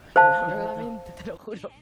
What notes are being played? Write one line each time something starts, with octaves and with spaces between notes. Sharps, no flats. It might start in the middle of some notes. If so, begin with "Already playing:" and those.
C5 F5 A5